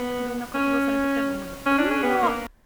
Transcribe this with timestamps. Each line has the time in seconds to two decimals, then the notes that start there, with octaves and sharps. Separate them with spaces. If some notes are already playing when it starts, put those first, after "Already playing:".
Already playing: B3
0.55 C#4
1.66 C#4
1.78 D4
1.91 C#4
2.03 B3
2.22 A#3